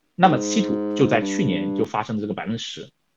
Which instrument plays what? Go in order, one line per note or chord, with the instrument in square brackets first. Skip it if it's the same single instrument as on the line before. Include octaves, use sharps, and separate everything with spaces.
[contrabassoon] G#2
G2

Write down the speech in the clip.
那么稀土就在去年就发生了这个百分之十，